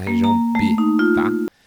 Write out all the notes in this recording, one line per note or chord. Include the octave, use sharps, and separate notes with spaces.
A#3
A#5
A3
D#4
F4